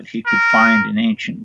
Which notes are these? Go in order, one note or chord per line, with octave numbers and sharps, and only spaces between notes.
A#4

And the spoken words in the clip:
it he could find in ancient